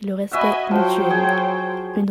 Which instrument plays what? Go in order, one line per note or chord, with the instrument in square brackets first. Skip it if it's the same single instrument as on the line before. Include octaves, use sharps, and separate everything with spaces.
[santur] F#4 E5 F#5 [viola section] D#5 G#5 B5
[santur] F3 [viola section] F#3 C5 G5
[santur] G#4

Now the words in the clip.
le respect mutuel. Une